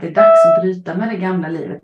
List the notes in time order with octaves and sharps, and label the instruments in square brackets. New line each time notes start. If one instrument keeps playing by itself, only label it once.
[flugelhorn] E5